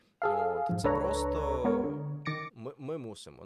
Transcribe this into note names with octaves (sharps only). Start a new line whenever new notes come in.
G#4 A4 F5
G#2 F3
C#2 D4 A4 B4 C#5 A#5
G#3 B3 A#4 C#5
D3
D#3 D6 A6 A#6 C#7 D7